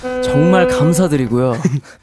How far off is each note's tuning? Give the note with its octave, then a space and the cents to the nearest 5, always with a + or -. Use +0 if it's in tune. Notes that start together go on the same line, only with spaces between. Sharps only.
B3 +35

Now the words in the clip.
정말 감사드리고요.